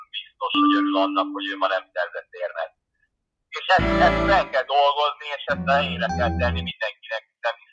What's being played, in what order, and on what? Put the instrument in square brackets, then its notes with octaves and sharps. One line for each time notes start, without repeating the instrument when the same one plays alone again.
[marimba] D4
[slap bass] A1 [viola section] G3 E4 E5 [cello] C#4 D4
[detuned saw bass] F2 [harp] F3 F#3 A#3
[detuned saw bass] E2 [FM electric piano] G5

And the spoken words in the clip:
biztos, hogy örül annak, hogy ő ma nem szerzett érmet. És ezt, ezt fel kell dolgozni, és ezt helyére kell tenni mindenkinek, hiszen